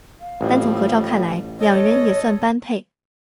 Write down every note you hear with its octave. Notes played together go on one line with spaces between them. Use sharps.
F5
A1 A2 F3 G3
G#3 A4 C#5 D#5